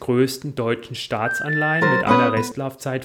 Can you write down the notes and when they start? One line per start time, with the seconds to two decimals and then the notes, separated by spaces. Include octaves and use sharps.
1.25 G6
1.48 A6
1.82 F#3 A#4 C5
2.07 B3 C#4 B4 D#6
2.37 B4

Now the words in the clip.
größten deutschen Staatsanleihen mit einer Restlaufzeit